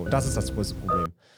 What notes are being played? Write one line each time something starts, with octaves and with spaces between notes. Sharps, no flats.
D2 G#2 E3 C5
F#1 C2
B4 D#5 D#6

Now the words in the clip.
Und das ist das größte Problem.